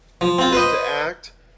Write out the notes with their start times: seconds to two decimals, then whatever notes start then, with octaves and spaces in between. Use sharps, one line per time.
0.21 F3
0.39 C4 F4
0.53 B4 C5 D#5